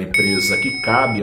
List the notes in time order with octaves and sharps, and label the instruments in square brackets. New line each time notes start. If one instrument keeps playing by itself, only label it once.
[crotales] C#7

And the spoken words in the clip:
empresa que cabe